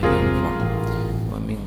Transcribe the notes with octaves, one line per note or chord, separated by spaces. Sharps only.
E1 C3 F4 G#4 A#4
A1